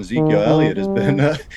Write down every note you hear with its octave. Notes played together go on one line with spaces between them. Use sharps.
D#3
D#3
G3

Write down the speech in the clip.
Ezekiel Elliott has been, uh,